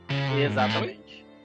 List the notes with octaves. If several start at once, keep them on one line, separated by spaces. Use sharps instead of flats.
C#3
C3
G#2
G#2
A2